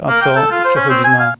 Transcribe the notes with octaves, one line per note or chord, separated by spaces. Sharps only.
A#3
G5
A4
F4
C5
C#4
C4
G#5
F5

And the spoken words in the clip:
a co przechodzi na